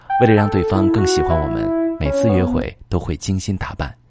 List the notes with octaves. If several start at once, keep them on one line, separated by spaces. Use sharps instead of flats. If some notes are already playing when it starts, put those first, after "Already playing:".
G5
A4
E4
F#4
E4
C#4
B3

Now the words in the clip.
为了让对方更喜欢我们，每次约会都会精心打扮，